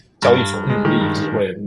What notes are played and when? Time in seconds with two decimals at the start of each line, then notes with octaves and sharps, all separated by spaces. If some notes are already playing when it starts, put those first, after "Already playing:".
0.22 G2
0.38 G2
0.54 G2
0.69 G#3
0.85 D#3
1.01 G2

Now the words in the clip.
交易所，肯定也是会